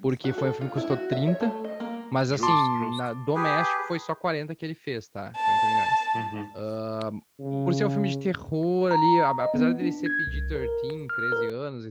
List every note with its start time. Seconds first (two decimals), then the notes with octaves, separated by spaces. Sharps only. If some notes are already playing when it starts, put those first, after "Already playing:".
0.24 F#4
0.38 A4
0.61 F4
0.77 E4
0.90 F#4
1.12 E5
1.28 C#5
1.41 A3
1.64 D#5
1.80 A#3
2.43 A5 C6 D6
3.35 G4 G#4 B4
5.36 A5
7.40 C#3
8.91 A#5
9.40 D#5
9.54 B3
9.81 D4
10.06 G#6
10.27 C2
10.56 A#4
11.10 F6
11.32 A#4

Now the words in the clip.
porque foi um filme que custou 30, mas justo, assim, justo. Na, doméstico foi só 40 que ele fez, tá? 40 milhões. Uhum. Uh, por ser um filme de terror ali, apesar dele ser PG-13, 13 anos e